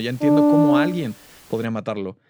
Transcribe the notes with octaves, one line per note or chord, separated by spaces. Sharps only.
D4